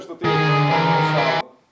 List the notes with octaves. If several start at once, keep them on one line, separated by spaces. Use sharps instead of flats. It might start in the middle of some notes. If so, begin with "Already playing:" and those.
D#3 G#4
D3
E3 A#4
D#3
E3